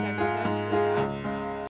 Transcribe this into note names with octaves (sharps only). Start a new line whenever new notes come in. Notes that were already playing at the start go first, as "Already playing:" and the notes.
Already playing: G#2
G#3 F4 G#4
G#2
G#3 F4 G#4
C#2
C#3 G#3